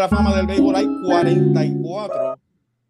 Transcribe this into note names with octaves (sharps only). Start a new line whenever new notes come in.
D#2 G#3 A3 G#5 C#6 F6
C4 C#4 D#4 E4
G#4 E6
D4 F4 G5 G6 A6
D3 G#3 C4 C#4 F4 F#4
C#5 D#5 E5 D#6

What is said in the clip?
la Fama del Béisbol hay 44